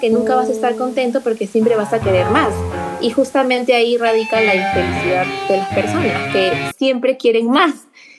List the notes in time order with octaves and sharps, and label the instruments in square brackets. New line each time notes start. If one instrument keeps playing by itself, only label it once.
[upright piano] A3
[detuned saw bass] C#3
[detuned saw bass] F2 [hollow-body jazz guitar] A2 [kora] F#3 F4 G4
[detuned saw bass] F#2 [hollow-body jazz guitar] A4 G#5 [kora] C#5 D#5
[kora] C5
[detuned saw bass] F2
[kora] D3 F3 C#4 [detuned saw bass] F#3
[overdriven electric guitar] A5
G3
G5
F2
C#3
G4
G#2
C#3
F4
C#3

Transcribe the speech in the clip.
que nunca vas a estar contento porque siempre vas a querer más. Y justamente ahí radica la infelicidad de las personas, que siempre quieren más.